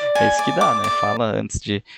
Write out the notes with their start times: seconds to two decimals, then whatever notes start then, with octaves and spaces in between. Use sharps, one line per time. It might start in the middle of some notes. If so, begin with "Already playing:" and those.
Already playing: D5
0.15 G#5
0.39 D5
0.61 D6
0.84 D5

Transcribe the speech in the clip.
é isso que dá, né? Fala antes de